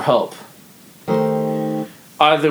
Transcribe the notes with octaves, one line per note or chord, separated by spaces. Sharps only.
D#3 A3 D#4 G4 C5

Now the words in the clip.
help. Either